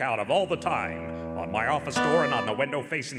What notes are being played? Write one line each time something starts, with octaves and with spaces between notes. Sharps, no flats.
E2
B3 D5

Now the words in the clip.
out of all the time, on my office door and on the window facing